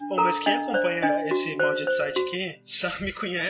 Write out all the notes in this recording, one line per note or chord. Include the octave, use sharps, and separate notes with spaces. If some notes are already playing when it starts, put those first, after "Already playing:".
Already playing: D4
A4 A#4 A#5
D4 D#5
C5 D5
D4 D#5
F#4
C5
C5
F#4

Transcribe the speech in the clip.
Bom, mas quem acompanha esse maldito site aqui, só me conhece.